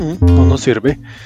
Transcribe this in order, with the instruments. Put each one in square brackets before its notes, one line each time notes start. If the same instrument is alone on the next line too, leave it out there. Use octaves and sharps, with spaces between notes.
[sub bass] F2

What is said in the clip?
no nos sirve.